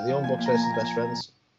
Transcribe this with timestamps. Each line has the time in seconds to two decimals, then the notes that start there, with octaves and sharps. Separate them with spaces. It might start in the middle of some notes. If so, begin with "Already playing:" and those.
Already playing: F5 G5
0.09 F3
0.24 A#2 G#5
0.39 A#2
0.46 A#5
0.53 A#3 G#5
0.63 A#5
0.69 A#2 G#5
0.83 A#3 G#5
0.99 A#2 A#5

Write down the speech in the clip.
the Young Bucks versus the Best Friends.